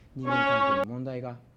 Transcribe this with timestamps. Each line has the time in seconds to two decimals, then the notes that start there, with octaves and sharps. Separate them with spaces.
0.27 C#4 C#5